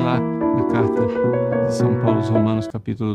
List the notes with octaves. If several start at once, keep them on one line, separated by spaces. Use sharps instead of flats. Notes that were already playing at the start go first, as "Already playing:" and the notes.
Already playing: E3 E4
A#3
D4 E4
F#4
A#3
G4
A#3 B4
B4
B2
C#5
A#3 C#5
B2
E4
E4